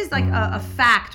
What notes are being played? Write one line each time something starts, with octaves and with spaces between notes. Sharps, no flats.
F#2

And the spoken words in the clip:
is like a, a fact